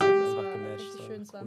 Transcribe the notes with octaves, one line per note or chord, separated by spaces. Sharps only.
G4